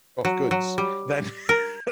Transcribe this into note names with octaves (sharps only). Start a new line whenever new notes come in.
F#3
F#3
G3
A#4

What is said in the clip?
off goods, then